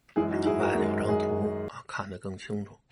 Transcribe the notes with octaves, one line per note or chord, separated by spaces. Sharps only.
F#2 E3 G#3 E4 G#4
D#4 F#4
E4 G#4
F#4 A#4
F#2 D#3 G#3
G#4